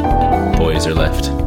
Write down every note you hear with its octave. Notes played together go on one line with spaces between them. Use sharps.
B2 G5
G3 F#5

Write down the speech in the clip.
boys are left?